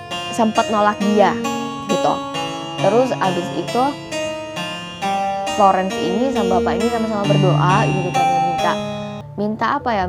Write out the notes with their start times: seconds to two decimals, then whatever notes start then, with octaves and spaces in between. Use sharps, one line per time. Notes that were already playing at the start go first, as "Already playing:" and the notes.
Already playing: F4
0.11 F3
0.55 D#4
1.01 A#3
1.44 C#4
1.89 C#4
2.34 E3
2.78 C#3
3.24 F3
3.68 E4
4.12 D#4
4.56 F3
5.02 G3
5.47 D#4
5.90 A#3
6.36 A#3
6.80 E4
7.24 D3
7.69 C3
8.14 C4
8.59 G#3